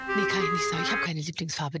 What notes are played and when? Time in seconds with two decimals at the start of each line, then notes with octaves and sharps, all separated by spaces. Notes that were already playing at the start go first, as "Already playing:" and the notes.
Already playing: C4
0.09 G4
0.25 G4
0.40 G#4
0.56 G#4
0.72 A4
0.77 C4
0.88 C#4 G#4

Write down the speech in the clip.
Nee, kann ich nicht sagen. Ich habe keine Lieblingsfarbe.